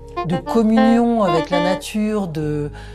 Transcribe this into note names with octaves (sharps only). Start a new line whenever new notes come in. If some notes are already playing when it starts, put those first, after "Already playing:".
F4
C4
D4
C4
F4
D4
D4